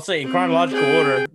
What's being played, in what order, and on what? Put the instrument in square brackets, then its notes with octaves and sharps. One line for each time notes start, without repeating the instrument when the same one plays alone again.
[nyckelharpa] C4
G#4 G5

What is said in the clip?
say in chronological order,